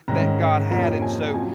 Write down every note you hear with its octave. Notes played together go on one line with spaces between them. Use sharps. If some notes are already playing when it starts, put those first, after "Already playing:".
G#2 D#3 G#3 C#4 A#5
F2 C3 F3 A#3 C#4 A#5
G#5
C3 F#3 C#4 F4 G#5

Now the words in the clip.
that God had. And so